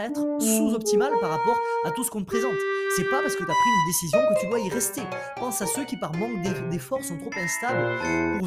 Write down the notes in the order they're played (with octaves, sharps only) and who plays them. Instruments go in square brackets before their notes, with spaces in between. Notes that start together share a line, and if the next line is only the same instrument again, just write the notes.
[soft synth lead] D4
A3
G#4
[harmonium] A#4
[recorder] G4
B5
[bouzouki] D#5
C5
A#5
G3
F#3
C#4
G4
A#4
F#5
F4
C3
[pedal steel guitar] C#4
[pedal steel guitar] E4 A5 A#5 [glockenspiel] A6 C7
[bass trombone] A#2 [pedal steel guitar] E4 G4 [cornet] C5 [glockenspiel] F#6
[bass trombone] E2 [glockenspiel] A5 A6 C#7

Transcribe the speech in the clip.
être sous-optimal par rapport à tout ce qu'on te présente. C'est pas parce que tu as pris une décision que tu dois y rester. Pense à ceux qui par manque d'efforts sont trop instables pour